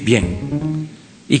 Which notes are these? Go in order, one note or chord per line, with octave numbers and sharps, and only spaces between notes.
F2
G#2
C#3
D3
D#3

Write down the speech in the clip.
bien y